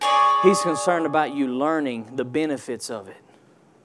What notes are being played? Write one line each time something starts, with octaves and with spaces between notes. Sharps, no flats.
G#4 C#5 D5